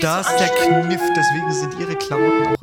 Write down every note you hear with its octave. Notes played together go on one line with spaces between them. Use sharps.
B4 F#5
F4
G#5
F#4
G4
E4 A4